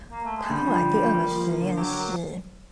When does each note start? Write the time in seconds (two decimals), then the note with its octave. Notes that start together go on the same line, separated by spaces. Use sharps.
0.12 A#3
0.25 A3
0.37 G#3
0.49 D3 G3
0.66 F3
0.81 D3
0.98 F3
1.13 A#3
1.30 F3
1.45 A#3
1.61 D3
1.77 F#3 G4
1.92 A#4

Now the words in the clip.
他后来第二个实验是，